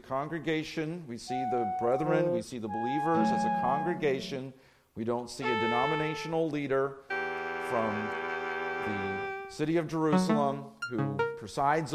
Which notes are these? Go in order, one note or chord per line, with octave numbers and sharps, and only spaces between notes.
F#5
F3
G#5
E3 F#3 A3
A4
E2 G4
F#3
A3
F6
C#3
A#4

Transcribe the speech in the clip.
congregation, we see the brethren, we see the believers as a congregation. We don't see a denominational leader from the city of Jerusalem who presides